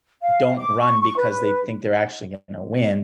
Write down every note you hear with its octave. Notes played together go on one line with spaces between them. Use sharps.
F5
D6
C#6
C#6
B4